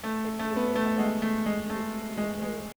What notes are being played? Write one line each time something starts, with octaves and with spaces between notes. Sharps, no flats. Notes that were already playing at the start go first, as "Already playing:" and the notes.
A3
A3
B3
A3
G#3
A3
G#3
A3
G#3
G#3